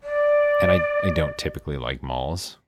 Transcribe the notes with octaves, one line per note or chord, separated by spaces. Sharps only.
D5